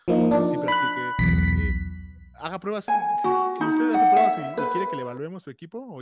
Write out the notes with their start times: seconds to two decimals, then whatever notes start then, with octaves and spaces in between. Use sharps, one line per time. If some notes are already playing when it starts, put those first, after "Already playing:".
0.08 F3 A#3 D#4
0.31 D4
0.68 B5 F#6
1.19 B1 E2 B6
2.88 G#5
3.24 F#4
3.61 D#4
3.94 F#5
4.16 E5
4.57 B4